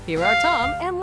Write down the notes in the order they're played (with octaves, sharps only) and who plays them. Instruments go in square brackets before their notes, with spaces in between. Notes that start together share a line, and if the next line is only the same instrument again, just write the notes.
[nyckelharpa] F5